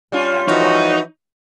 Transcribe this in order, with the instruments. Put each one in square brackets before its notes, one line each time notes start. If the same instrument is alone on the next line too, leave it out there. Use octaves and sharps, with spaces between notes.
[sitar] G3 C#4 F4
[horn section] E3 F3 F#4 [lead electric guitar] D#4 [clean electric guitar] C#5